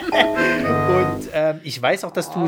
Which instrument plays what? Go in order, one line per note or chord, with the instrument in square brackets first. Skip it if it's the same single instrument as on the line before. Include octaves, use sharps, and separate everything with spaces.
[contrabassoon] G#2 [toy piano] E5 A5
[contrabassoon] E2 [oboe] C5
[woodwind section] G2 D3 [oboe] D#5
[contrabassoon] G#1